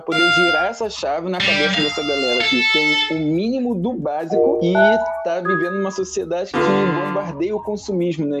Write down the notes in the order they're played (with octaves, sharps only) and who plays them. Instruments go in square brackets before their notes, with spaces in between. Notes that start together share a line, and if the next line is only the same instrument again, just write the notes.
[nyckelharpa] F5
[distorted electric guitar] G3
F5
A4
[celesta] F4 G4 A#4 D#5 F#5
E5 G#5 A5 F#6
F#4 D#6 G#6
[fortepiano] D3 B3 F4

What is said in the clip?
poder girar essa chave na cabeça dessa galera que tem o mínimo do básico e tá vivendo numa sociedade que bombardeia o consumismo, né?